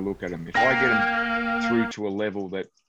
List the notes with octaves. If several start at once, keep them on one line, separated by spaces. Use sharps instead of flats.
A#3 G5 A#6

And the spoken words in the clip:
to look at them. If I get them through to a level that